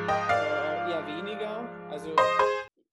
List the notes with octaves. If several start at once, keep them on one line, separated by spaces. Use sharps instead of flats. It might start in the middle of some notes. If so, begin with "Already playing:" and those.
Already playing: G#2 F3 G#3
D#5 G5
D5 F5
C5 D#5
G#4 C5